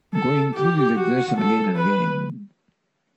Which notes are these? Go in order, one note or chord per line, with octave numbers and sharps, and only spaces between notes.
A4
G4
F#4
A4
B4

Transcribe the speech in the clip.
going through this exertion again and again.